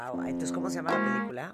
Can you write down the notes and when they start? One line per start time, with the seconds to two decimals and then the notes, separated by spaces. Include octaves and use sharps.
0.13 F2
0.89 G#3 A#3 C#4 E4 F#4 C5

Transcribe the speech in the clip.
Wow. Entonces, ¿cómo se llama la película?